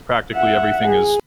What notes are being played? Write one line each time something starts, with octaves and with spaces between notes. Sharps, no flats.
E5 F#5
G#4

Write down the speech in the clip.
practically everything is